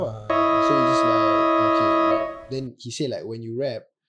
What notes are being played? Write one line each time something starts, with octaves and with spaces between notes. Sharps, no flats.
E4 C#5 D#5